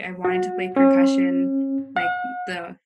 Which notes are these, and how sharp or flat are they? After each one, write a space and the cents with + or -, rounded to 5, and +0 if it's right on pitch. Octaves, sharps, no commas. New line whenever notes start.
F#4 -25
C#4 -35
F#5 -40